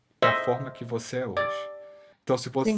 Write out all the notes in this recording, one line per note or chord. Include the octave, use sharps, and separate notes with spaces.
C5 D#5 E5
D5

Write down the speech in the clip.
da forma que você é hoje. Então, se Sim.